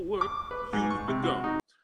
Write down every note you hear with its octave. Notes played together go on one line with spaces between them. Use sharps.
D6
B4
G#2
C#6
C3
F#4
D#4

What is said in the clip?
work you've begun.